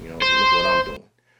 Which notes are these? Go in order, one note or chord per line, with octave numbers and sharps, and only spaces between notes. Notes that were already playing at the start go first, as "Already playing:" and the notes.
C5